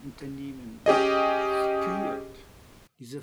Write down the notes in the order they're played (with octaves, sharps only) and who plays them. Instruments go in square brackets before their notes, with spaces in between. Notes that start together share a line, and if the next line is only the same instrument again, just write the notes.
[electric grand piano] C#4 G4 G#4 D#5